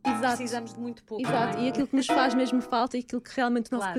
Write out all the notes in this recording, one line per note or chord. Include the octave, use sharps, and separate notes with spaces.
A#2 C4 D#4 G#5
A2 D3 D#3 F3 G#3 A#3
C4 D#4 E4 F#4 B4 F5